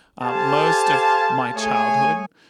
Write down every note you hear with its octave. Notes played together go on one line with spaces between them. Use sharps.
G4 A4 C5 F5 G#5 A5
A3 G#4 C#5 G#5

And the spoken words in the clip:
um, most of my childhood